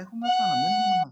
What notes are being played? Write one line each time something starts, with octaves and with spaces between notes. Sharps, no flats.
F#5